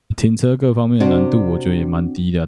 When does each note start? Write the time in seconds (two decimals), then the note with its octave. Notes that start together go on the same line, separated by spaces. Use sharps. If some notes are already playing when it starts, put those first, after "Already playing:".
1.00 C3 C4 D4 F#4